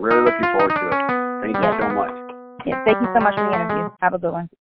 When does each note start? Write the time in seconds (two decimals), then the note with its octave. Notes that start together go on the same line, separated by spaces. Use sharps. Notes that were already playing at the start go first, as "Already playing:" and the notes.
0.11 D#4
0.26 E4
0.43 F4
0.59 D#4
0.70 D#4
0.76 D4
0.92 C#4
1.09 B3
1.54 G3
1.63 G#3
1.72 A3
1.81 A#3
1.90 B3
2.72 C4
2.88 G3
3.04 F#3
3.21 G3
3.37 G#3
3.53 A3
3.69 G#3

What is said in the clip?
Really looking forward to it. Thank you so much. Yeah, thank you so much for the interview. Have a good one.